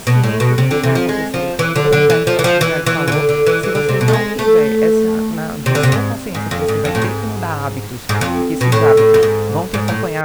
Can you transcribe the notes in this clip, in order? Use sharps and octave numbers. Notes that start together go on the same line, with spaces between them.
B2
A2
B2
C3
D3
C3
F3
G#3
F3
E3
D3
D3
E3
F3
E3
F3
E3
E3
E3
D3
D3
E3
E3
D3
C3
B2
A3
G#3
A3
C3
D3
C3
G#2
G#2
F2
G#2
F2
A2
G#2
G#2
F2
B2
A2
A2
F2
G#2
G#2
A2